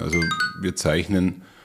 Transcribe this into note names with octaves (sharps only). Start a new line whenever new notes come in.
C7
G6
D#6
F#6